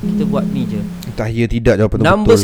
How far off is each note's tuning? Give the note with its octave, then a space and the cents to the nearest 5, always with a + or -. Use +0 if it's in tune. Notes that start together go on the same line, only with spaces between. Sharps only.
F3 +0 G#3 +0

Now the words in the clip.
Kita buat ni je. Entah ya tidak jawapan tu Number betul.